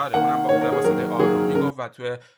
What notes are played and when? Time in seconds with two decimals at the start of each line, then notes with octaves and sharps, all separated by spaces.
0.14 D#3 A#3 F#5
0.49 D#3 A#3 C#5
0.61 A#4
0.72 G#4
0.84 D#3 F#3 A#3 A#4
1.19 D#3 F#3 A#3 G#4
1.55 C#3 A#4